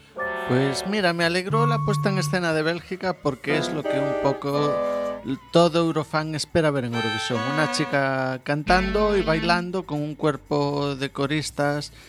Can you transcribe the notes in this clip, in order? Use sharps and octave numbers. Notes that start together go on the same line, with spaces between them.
F#3 G3 A3 C5 D6 A6
D3 C#6
E3 F3 G#3 B3 E4
D4 D#4 G4 G#4 D5
G#3 B3 D5
A4 G5
B3 C#5
G1 A3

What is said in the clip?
Pues mira, me alegró la puesta en escena de Bélgica porque es lo que un poco todo Eurofan espera ver en Eurovisión. Una chica cantando y bailando con un cuerpo de coristas